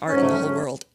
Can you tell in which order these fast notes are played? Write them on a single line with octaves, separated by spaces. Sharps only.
C#4 G#2 F#3 A3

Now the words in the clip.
art in the whole world.